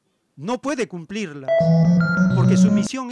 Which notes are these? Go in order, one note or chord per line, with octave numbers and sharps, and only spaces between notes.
E5
E3
F3
F6
F#3
B2
F#3
G#3